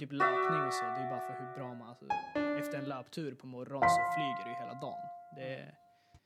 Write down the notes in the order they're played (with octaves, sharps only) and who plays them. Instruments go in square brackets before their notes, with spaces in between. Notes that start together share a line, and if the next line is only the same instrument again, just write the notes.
[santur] F#4 D5 E5
[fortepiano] G#5
D4
[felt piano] F5 C6 B6